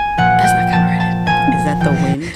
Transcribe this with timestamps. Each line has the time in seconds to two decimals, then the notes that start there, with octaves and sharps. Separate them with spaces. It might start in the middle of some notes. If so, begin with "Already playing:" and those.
Already playing: G#5
0.17 A#2 F3 F#5
0.44 G5
0.72 A#2 F3 A5
1.00 A5
1.26 A#2 F3 G#5
1.80 A2 E3 G5